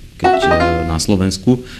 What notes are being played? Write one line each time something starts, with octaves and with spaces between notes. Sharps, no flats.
F#4
E5
G4
D#5
F4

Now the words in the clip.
keď e, na Slovensku